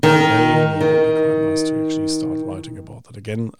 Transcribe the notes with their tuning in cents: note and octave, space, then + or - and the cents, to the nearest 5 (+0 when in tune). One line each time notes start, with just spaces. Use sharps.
D#3 +10
D#3 +20